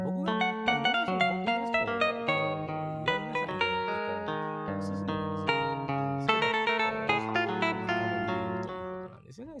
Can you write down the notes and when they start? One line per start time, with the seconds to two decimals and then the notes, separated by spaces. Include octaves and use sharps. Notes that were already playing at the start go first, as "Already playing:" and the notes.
Already playing: F#3
0.28 A3
0.41 F#5
0.68 A#3 F#5
0.85 F#5
0.94 F5
1.08 F#3
1.21 F5
1.47 A#3 F5
1.74 E5
1.88 A#3
2.01 D#5
2.28 D#3 C#5
2.69 D#3
3.08 D#3 B4
3.35 B4
3.49 F#3
3.61 A#4
3.88 G#3
4.28 D#3
4.68 G2
5.09 D#3
5.48 C#3 A#4
5.89 C#3
6.29 A3 A4
6.42 A#4
6.54 A4
6.67 A3 A#4
6.79 A4
7.09 A2 G#4
7.36 F4
7.49 F#3
7.62 E4
7.89 A2 F4
8.28 F#3
8.69 F#3